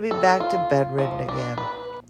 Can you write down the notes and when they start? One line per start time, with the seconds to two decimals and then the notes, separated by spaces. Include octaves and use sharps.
0.11 A4
0.40 F4
0.98 F3
1.28 D4
1.58 B4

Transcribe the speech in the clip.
be back to bedridden again.